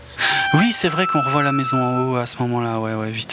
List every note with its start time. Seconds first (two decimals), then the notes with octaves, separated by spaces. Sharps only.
0.23 G5
0.84 E6